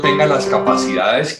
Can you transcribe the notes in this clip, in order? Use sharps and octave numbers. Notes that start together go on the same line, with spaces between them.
G3 C6
G3
G3
C4 D6